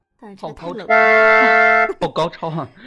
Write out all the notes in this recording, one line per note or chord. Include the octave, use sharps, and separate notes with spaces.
A3 A4 E5 F5